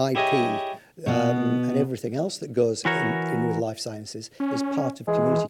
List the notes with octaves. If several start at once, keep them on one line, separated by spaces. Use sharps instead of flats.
E4 G4 G#4 C#5 D#5
B2 B3
E3 F#4 A#4 C#5
C#4
E3 G#3